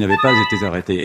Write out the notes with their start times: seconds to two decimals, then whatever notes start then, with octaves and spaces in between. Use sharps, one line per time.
0.10 A5
0.18 D#6
0.26 B5